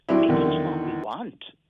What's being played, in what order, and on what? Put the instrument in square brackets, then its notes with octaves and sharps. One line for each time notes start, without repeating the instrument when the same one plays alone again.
[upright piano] F#3 C4 D4 E4
E2 D3 D#3